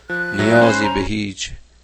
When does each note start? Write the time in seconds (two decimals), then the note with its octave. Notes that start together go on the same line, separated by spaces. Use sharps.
0.09 F3 F#6
0.39 A2 F#3 E5 A#6
0.61 C#4 C5 G#5 B5
0.82 A#5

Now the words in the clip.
نیازی به هیچ